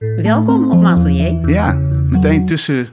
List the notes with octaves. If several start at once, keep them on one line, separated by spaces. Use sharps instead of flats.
A2
A3
C4
F3
E2
E3
E2
C#3
E2
F#3